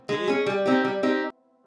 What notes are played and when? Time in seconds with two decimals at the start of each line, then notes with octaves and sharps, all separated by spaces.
0.09 G#3
0.28 C#4 G#4
0.46 G3
0.66 C4 D#4 G4
0.85 G3
1.03 C4 D#4 G4